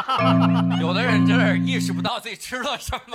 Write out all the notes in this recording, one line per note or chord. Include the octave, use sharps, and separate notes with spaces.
A#2 F3 C4 E5
A#2 F3 C4